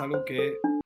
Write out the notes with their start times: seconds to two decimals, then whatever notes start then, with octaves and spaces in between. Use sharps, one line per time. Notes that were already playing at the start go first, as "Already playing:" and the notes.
Already playing: C6
0.14 C5
0.39 A4
0.64 D4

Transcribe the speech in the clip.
algo que